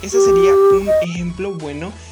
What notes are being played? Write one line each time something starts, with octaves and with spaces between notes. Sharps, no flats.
G4
D#5